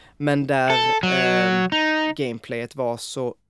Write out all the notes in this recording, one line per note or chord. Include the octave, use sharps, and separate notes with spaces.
A4
F#3
D#4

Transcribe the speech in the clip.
men där eh, gameplayet var så